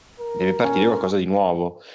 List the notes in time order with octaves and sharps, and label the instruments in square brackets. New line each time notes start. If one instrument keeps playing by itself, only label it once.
[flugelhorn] A#4
[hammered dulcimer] C#4